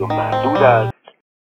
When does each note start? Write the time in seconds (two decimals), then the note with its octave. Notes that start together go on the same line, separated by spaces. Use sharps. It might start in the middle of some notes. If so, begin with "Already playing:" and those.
Already playing: A2
0.10 D#3
0.32 C4
0.55 A#2 G3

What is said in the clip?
و مردود است